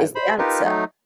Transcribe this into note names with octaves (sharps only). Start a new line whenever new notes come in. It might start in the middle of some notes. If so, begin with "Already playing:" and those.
C5 B5
D#4 F4 G4 A#4 B4
F#3 A3 D#4